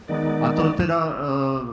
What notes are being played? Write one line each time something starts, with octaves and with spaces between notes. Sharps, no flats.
D#3 G#3 B3 D#4 D5